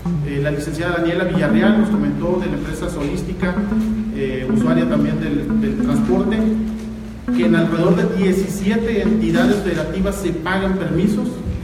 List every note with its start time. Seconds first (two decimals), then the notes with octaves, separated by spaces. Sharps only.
0.05 F3
0.16 D3
0.81 B2
0.89 C#3
0.96 D3
1.05 F3
1.35 F#3
1.49 A3
1.64 A3
1.94 G#3
3.42 F#3
3.57 G#3
3.71 A3
4.49 A3
4.61 B3
4.90 A3
5.50 A3
5.80 B3
5.94 A3
6.09 B3
6.24 A3
6.39 A3
7.28 B3
7.43 A3
7.57 G#3
7.87 F3
8.22 F#3
8.31 G#3
9.06 A3
9.35 B3